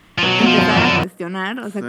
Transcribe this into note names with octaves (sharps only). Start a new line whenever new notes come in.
F3
B2 F#3 B3
B2 B3
F3
F#2 F#3
D3
F2 D#3 F3
D3